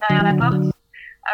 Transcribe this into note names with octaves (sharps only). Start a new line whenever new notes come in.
D3 F#3
E3 G3
D3 F#3
C3 E3
D3 F#3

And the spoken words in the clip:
derrière la porte.